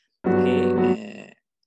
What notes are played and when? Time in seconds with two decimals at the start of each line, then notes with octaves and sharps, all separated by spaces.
0.24 G2 F#3 B3 F#4
0.76 F#3 B3 F#4